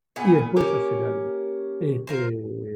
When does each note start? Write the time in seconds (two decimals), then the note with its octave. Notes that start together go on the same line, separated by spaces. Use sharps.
0.16 A#2 B3 G#4
0.56 A#3 C#4 G4 A#4
2.07 F4 A#4 C5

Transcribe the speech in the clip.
y después hacer algo. Este,